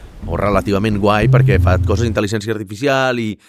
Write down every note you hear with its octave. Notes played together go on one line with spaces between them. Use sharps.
F1
B3 C4
D#4
C3
F2 A2